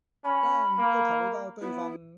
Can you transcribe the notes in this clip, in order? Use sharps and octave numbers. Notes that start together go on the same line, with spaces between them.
C#4 B5
A#3
B3 E4